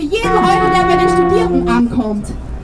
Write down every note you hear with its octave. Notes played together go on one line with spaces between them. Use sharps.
F3 F4 F#4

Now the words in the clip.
jeden Euro, der bei den Studierenden ankommt.